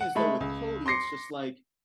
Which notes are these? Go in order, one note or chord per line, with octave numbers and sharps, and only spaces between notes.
F#5
G#3 A3 G#4 B5
C#2
C6 D6 A#6 C7 C#7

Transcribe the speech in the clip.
is, though, with Cody, it's just like